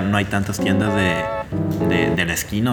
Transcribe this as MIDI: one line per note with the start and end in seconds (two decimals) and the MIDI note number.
0.59 0.82 54
0.59 0.82 60
0.59 0.82 61
0.87 1.42 73
0.87 1.42 76
0.87 1.42 81
1.52 1.80 43
1.52 1.80 51
1.52 1.80 52
1.80 2.15 46
1.80 2.15 52
1.80 2.15 61
1.80 2.15 64
1.80 2.15 68
1.80 2.15 69